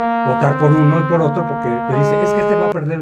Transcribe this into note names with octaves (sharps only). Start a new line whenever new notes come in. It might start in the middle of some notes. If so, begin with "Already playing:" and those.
Already playing: A#3
C4
A#3
G#3